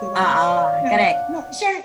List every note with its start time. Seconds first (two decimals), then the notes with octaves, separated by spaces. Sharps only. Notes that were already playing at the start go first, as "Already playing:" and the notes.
Already playing: G#3 F4 C#5
0.19 C#4
0.24 F5
0.32 D5
0.46 G#3
0.73 F4 F5
1.00 D4
1.13 F#5